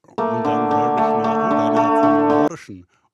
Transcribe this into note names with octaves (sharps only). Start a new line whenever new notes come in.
A3 A#3
D3
D3
A3
A3
D3
A3
D3
D3